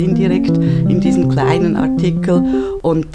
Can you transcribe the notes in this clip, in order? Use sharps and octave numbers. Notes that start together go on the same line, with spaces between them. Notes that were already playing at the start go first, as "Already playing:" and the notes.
Already playing: E3
A#3
C#4
E3
C3
G3
C4
C3
G4
G#3
C4
E3
F3
C4
G4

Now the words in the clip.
indirekt in diesem kleinen Artikel und